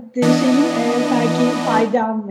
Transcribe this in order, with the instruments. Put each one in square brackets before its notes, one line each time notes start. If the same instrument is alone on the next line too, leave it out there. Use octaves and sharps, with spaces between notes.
[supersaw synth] E3 B3 D4 D#5